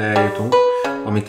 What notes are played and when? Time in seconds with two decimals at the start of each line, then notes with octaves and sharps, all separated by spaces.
0.16 G3
0.52 B4
0.84 C#3